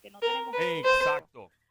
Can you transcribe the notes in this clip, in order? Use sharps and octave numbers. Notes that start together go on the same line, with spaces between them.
A#4
B4
C5